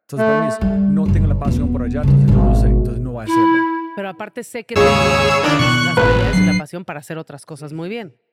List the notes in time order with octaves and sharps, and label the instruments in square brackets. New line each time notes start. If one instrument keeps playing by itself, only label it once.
[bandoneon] A3
[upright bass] G3
F#1 B1
D#1 B3
C#3 G3
G#1 B2
[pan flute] E4
[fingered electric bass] D#2 G#2 [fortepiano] C#3 G#3 [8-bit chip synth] G#4 C#5 E6
[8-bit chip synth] D#3 D4 D5
[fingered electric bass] B2 E3 [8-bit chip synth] C#6 F#6
[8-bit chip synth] G#1 [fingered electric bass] A2 [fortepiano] B4
[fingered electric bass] F#3 D4 [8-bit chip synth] C7